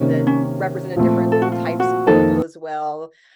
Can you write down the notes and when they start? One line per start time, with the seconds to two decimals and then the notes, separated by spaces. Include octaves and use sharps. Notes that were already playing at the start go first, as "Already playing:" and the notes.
Already playing: C3 D#3 A#3 C#4
0.27 C#4
0.96 A#2 F3 A3 C4
1.32 A4
1.42 F#4
1.52 F4
1.80 F#4
2.07 F2 D#3 A#3 D#4 A4